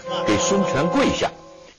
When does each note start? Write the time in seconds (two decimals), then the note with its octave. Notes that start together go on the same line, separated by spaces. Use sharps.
0.04 E3 F#3 C5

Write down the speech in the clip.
给孙权跪下。